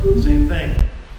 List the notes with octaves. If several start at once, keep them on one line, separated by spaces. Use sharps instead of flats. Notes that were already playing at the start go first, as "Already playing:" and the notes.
G4
A#3
D4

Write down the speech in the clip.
Same thing.